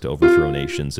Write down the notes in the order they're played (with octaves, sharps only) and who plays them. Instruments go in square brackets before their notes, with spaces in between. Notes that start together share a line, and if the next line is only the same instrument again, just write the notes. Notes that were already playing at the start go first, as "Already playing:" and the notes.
[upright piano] F4